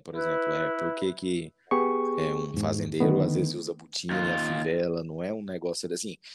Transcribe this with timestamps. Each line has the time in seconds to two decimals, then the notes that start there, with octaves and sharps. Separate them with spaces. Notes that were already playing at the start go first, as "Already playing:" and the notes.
0.15 E4 B4
1.71 B3 G4 G#4 C#6
2.54 E2 G#2
3.00 D3 D#3 A3 B3
4.11 D#2 F4